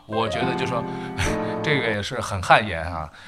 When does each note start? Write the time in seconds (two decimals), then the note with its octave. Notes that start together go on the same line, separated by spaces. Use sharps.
0.12 C5
0.20 C#5
0.27 D#5
0.33 F5
0.40 C#2 C3 F3 F#5
1.25 A#1 A2 F3 A3 D#4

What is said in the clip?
我觉得就说这个也是很汗颜啊。